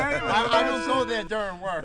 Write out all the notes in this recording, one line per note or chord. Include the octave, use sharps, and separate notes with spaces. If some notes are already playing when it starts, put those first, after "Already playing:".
A#4 F5
E4 B4 E5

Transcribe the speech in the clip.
I, Remember I don't go there during work.